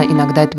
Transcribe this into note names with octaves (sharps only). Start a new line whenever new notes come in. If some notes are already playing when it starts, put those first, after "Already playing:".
Already playing: C4 D4
D4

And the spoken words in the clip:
иногда это